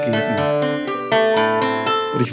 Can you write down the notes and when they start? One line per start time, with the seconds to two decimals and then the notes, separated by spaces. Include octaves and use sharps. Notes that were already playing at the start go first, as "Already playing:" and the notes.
Already playing: D3
0.13 A3
0.37 D3
0.62 C4
0.87 G4
1.12 A3
1.36 A2
1.62 C4
1.86 A4